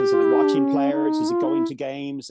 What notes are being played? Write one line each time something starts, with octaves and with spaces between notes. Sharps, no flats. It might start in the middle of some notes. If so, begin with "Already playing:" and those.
Already playing: G4
F4
E4
D#4
D4
C#4
D#4
F4
D#4
E4